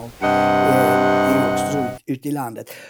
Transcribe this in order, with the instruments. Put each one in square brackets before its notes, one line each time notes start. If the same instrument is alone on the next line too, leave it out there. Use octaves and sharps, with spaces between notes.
[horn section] G2 C3 D#5 F#5